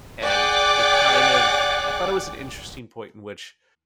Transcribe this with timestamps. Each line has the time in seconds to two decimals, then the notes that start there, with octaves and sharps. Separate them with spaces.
0.23 G#4 D5 F#5 G5 D6 F#6